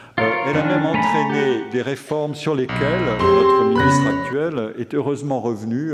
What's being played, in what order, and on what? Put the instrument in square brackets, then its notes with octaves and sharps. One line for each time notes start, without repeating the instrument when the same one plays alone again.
[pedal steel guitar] F4 A#4 C#5
D3 D#3 C#4 D4
A3 G#5 A#5 B5
G4 F#5
[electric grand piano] B1
[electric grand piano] C4 C6 [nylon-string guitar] C#4 G4 G#4
[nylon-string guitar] C#3 B3 [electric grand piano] B5 F#6 A#6
[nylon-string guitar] C#5